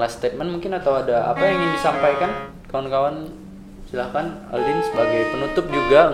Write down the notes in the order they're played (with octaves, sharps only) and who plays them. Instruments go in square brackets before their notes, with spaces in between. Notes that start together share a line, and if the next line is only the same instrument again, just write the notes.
[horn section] C#4
C#3
[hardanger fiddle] A4 G#5
D#4 D#5
F4 D5